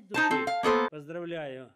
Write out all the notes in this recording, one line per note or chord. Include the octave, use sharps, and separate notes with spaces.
D#4 C5 A5
C4 A4
F5
A#3 B3 A4 C5